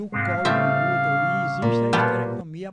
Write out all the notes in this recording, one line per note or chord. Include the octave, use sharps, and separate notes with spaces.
G#2 C3 G#3 F5
A2 C#3 G3 C4 E5
A#2
B2 F3 G3 B3 F4